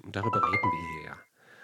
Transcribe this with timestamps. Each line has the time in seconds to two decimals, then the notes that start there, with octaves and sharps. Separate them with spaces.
0.23 B5
0.33 E6
0.43 D6
0.53 C7
0.63 B5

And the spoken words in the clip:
Und darüber reden wir hier ja.